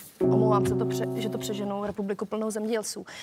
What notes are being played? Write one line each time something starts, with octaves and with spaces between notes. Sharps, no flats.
C3 F#3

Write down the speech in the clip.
omlouvám se, to, pře, že to přeženou republiku plnou zemědělců,